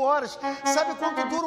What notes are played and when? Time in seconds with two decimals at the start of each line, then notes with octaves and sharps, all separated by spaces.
0.43 C#4
0.65 C#4
1.02 D#4
1.17 C4